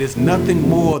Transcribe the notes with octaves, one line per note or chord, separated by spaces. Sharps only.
F#1 F2 C3
F#1 F2 C3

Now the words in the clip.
is nothing more